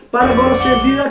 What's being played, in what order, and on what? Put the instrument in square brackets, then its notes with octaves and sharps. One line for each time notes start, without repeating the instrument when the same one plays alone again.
[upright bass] G1 F2 [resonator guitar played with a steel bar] F3 G3 C#4 [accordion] D5 C#6
[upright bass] A#1 B3 [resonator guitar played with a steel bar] F#5 [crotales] D6 G7
[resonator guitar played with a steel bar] G4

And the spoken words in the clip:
para agora servir a